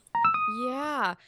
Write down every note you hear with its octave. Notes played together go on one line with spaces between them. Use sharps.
A#5
E6
D#6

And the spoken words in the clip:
Yeah.